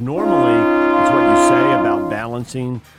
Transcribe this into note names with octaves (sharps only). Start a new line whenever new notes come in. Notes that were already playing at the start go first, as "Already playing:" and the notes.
C#4 D#4 F4